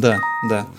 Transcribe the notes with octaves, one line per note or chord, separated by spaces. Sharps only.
A#6
D#6
A#5